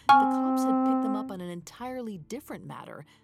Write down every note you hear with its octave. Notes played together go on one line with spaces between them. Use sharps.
C4 G#5 C#6 F6